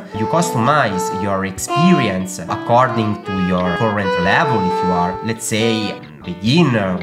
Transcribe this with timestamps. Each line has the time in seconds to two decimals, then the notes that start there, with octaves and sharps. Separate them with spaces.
0.12 A4
0.90 A4
1.69 F4
2.47 E4
2.86 F4
3.25 G#4
3.64 G#4
4.03 B4
4.42 A4
5.59 B3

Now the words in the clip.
You customize your experience according to your current level if you are, let's say, beginner